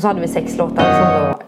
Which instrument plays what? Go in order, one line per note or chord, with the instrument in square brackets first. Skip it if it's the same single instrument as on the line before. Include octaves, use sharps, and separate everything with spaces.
[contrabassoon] D#1
[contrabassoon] E1 [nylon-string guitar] F#2 D#3 [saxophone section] C#5 F#5 [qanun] D#5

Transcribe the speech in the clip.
så hade vi sex låtar som då